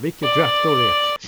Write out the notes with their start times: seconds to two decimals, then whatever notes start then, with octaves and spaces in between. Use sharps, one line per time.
0.23 D5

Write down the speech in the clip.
Vilket draftår det är.